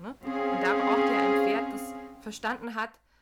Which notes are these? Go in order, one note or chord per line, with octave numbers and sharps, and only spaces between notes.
C4 C#4 G#4 F5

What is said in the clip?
Ne? Und da braucht ihr ein Pferd, das verstanden hat,